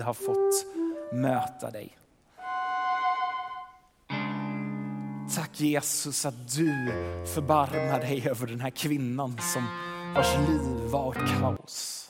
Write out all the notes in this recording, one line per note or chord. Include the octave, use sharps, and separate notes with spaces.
G4
E4
D5
F#5
F#5 C6
C#3 G#3 D4
G#5
F2
D#3
F3
D#2 A#4 C5 F5
C2 G2 B3 D4 D#6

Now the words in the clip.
har fått möta dig. Tack Jesus att du förbarmar dig över den här kvinnan som vars liv var ett kaos.